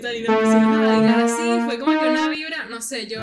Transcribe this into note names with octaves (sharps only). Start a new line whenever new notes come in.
A3
A#3
D#4